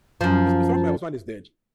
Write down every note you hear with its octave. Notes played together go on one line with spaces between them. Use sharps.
F#2 F3